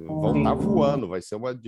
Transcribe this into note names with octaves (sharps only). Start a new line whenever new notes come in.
D#3
D2
C3
D2
D#3